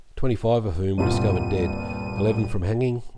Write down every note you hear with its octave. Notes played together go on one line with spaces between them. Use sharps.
G1 C2 A#2 G3 F4 D#7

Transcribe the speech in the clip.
25 of whom were discovered dead, 11 from hanging,